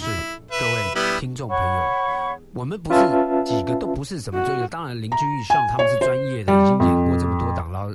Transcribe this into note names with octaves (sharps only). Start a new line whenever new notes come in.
E4
B4 E5
G3 B3 E4
C#5 F#5 B5 C#6
C#4 F4 B4 E5 A5
F#4
A#5
G#5
C#5
C5
G3
F2